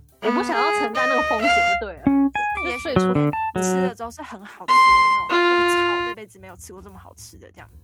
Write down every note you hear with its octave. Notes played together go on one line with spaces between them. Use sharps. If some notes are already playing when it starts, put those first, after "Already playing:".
B3
G#4
D#5
F5
C#4
G#5
D6
F#3
D3
A5
F#3
C6
F4